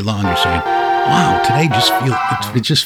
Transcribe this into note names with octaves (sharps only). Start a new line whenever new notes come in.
G4 A4 C5 F5 A5
F4 G4 A#4 G5
E4 F#4 A#4 C#5 F#5
F#5 G5 B5 C6 D6 E6
G#2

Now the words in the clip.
long you're saying, "Wow, today just feel it, it just